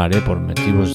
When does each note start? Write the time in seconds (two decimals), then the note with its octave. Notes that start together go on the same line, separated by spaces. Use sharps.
0.13 C3
0.56 C#3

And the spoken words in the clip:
haré por motivos